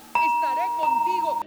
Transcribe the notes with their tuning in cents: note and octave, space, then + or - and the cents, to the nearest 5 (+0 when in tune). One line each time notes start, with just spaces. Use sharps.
A#5 +35
A#5 -10